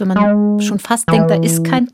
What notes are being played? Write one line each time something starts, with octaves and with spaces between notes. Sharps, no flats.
G#3
E3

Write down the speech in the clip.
wenn man schon fast denkt, da ist kein